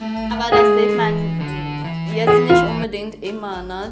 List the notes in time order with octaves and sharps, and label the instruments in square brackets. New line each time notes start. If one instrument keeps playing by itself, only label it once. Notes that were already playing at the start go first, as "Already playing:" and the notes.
Already playing: [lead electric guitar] A3
[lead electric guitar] G#3 [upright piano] G#4
[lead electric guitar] A3
G#3
E3
D3
E3
[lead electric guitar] E3 [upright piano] G#4
[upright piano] F4